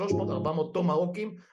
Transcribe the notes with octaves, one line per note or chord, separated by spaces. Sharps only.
G#2 F3 G#3 G#4